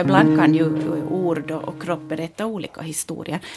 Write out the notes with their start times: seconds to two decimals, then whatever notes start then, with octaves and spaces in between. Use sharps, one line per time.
0.05 C#3
0.17 D#3